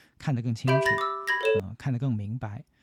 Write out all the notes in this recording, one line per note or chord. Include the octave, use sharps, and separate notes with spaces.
G4 E5 B5 G6 D7
B5 A6 A#6
D6 E6
B5 G#6 A#6
A4 C#5 E7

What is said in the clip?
看得更清楚，嗯，看得更明白，